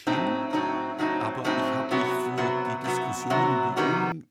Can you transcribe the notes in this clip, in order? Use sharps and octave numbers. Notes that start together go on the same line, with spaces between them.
A2 F#3 C4 D#4
A2 F#3 C4 D#4
A2 F#3 C4 D#4
A2 F#3 C4 D#4
C3 F#3 B3 F#4
C3 F#3 B3 F#4
C3 F#3 B3 F#4
C3 F#3 B3 F#4
C3 D#3 G3 B3 F#4